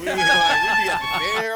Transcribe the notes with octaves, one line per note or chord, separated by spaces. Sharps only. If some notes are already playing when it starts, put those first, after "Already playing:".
G#5 G#6
A5
C#6